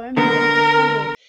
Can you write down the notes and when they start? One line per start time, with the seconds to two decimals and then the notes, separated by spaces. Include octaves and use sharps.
0.17 D3 B3 A#4